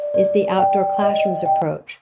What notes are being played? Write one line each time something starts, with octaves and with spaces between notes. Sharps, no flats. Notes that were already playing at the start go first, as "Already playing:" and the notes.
Already playing: D5
D5
G5
D#5
G5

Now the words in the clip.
is the outdoor classrooms approach.